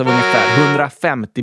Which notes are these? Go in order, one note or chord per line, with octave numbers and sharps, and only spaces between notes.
F#3 A#4